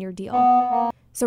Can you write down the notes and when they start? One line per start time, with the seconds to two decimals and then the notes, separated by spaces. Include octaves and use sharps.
0.32 B3
0.71 A#3